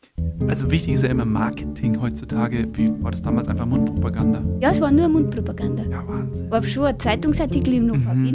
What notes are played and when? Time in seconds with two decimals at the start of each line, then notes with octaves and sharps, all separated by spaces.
0.18 E2
0.40 C3 G#3
0.65 E2
0.88 C3 G#3
1.11 D2
1.35 D3 A3 D4
1.59 D2
1.83 D3 A3 D4
2.06 D2
2.31 D3 A3 D4
2.54 D2
2.78 D3 A3 D4
3.01 F2
3.25 D3 A3 D4
3.48 F2
3.73 D3 A3 D4
3.97 F2
4.19 D3 A3 D4
4.44 F2
4.67 D3 A3 D4
4.91 F2
5.14 C3
5.19 G#3
5.38 F2
5.62 C3 G#3
5.85 F2
6.09 C3 G#3
6.33 F2
6.57 C3 G#3
6.80 E1
7.04 E2 D3 F3
7.28 E1
7.51 E2 D3 F3
7.75 E1